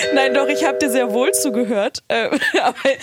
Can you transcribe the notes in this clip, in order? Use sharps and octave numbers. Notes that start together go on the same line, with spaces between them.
G4 B4 D#5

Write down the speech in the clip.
Nein, doch, ich habe dir sehr wohl zugehört. Äh, aber